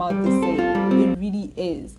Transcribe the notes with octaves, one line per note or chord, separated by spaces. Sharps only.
G3
C4
A4
F4
G3
C4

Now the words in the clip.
out the same. It really is.